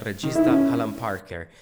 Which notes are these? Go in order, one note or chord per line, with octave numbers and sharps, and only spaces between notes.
D#3
E4
C#4